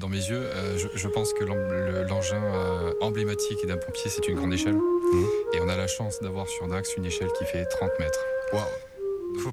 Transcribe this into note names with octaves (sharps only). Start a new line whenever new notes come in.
C#5
C5
G#4
A#4
G#4
C5
C#5
C#5
C5
C5
A#4
G#4
C5
A#4
G#4
C#4
D#4
F4
F4
G#4
A#4
C5
C5
A#4
G#4
A#4
C5
C#5
C5
A#4
C5
G4
F4